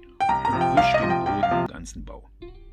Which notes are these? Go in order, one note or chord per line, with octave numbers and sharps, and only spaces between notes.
G5
C2 A#5
A#5
C3 F3
G5
C2 F5
D#5
C3 F3
G5
C2 G5
F5
C3 F3